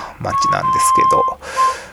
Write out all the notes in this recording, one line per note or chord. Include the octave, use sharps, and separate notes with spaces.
C#6
C6
C6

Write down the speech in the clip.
町なんですけど、